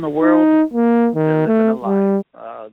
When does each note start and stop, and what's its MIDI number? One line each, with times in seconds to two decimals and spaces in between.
0.22 0.63 63
0.74 1.09 58
1.16 1.46 51
1.47 1.70 57
1.85 2.19 55